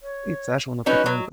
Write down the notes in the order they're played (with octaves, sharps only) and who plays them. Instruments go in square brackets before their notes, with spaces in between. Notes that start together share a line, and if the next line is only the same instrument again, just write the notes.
[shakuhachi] C#5
[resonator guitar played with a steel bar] F#3 C#4 D#4 [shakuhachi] B4
[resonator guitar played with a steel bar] F#3